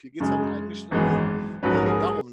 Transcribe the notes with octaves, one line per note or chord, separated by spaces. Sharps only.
F#2 C#3 G#3
G#1 F#2 E3 G#3 B3
A#1 G#2 F#3 C#4 B4
A#4
G#4